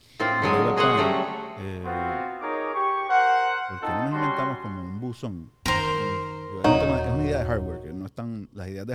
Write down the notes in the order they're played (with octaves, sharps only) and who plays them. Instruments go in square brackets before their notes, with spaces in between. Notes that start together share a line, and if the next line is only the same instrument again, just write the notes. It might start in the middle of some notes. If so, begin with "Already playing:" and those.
[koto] A2 C4 F4 C5
D3 F#3 G#3 G#5
F#4 G#4 C5 C#5 F#5
F#3 G3 A3 C#4
[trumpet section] B3 C4 F4 F#4 C5
D#4 G#4 A#4 C#5 D6
G4 C#6
A#4 C5 F#5
C4 D#4 F4 A4
G3 C#4 F#4 C6
[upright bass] F#2 D#3 [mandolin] A#4 C5
[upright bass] D#1 [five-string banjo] F#3 D#4